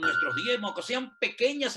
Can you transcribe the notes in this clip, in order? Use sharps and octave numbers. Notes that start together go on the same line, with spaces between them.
F6 F#6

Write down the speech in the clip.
nuestros diezmos, que sean pequeñas